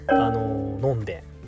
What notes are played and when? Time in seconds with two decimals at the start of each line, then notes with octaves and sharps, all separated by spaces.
0.09 C#4 A#4 C#5 D5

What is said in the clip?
あのー、飲んで。